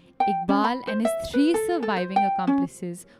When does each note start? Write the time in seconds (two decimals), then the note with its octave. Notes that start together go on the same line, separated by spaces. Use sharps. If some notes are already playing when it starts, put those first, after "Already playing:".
0.20 G5
0.49 C#4
0.64 B5
0.87 C5
1.05 E5
1.33 B4
1.54 A4
1.83 A4
1.97 C5
2.16 G5
2.47 C#4